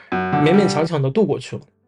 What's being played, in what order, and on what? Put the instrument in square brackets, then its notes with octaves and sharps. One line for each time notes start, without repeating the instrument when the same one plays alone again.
[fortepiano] F#2
D3
G3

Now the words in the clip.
勉勉强强的度过去了，